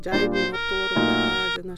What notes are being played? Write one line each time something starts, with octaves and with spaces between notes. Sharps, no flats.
A#2 G3 D4 F4 C5
C5
A#4
A#2 A3 D#4